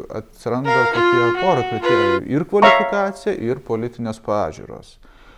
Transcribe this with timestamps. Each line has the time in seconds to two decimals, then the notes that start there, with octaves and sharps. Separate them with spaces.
0.65 A#4 F5
0.93 F4
1.36 F#4
1.82 F4 B4
2.62 C#5 E5 F5 A#5 C#6